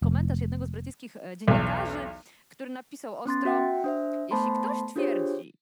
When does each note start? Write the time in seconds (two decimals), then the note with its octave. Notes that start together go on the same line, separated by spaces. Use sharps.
0.02 F1
1.48 B1 E2
3.26 B3 C#4 C6 A6
3.45 F#4 E5 F#5 G5
3.84 D4 C5 E5
4.31 A3 B3 C5 A5 B5 C6
4.96 D4 F4 G4 G#4 C5 C#5